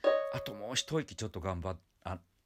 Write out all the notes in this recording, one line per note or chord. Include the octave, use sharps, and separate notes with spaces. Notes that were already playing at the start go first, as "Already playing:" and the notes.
C#5 D#5